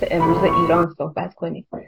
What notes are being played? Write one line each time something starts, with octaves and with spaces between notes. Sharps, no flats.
A1 A2 E3 B5
C#6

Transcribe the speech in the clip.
امروز ایران صحبت کنیم.